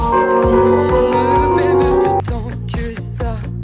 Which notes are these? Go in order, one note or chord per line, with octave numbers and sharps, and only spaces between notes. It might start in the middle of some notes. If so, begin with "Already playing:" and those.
Already playing: A#3 D4
F#3 C5
A#3
F#3 B4
D4 B4
B3 B4
B3 A#4
F#3 A#4
F#3 F4
C#4 F#4
C#4 G4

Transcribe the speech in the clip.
si on ne m'aime plus tant que ça.